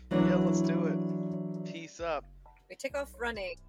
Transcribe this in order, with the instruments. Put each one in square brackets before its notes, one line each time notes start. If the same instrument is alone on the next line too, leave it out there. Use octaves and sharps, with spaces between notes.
[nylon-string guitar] E3 F#3 D4 E4 A#4 B4